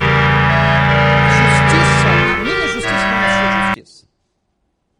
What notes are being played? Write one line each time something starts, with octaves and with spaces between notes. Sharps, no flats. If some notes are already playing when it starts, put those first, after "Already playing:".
Already playing: E2 C#3 E3 G3 G4 A#4
C#5 E5
A#4 D5
A4 C#5
G4 A#4
F4 A4
G4 A#4
A2 G3 C#5 E5
D5 F5